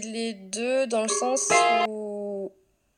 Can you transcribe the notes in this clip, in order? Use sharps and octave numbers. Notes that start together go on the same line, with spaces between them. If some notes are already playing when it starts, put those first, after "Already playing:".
G4 G#4 D5
F4 F#4 G#4 A#4 E5 C7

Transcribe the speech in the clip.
les deux dans le sens où